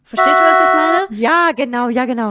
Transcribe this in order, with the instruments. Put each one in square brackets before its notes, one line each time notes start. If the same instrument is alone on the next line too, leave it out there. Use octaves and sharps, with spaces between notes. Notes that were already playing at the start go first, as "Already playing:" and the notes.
[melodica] F#4 E5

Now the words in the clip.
Verstehst du, was ich meine? Ja, genau, ja, genau.